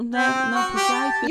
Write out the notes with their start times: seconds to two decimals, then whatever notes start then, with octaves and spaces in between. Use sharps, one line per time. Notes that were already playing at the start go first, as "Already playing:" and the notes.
0.15 C4 G5
0.55 F#4
0.74 G4
0.94 A5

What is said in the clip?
né? Não, porque, ai, porque e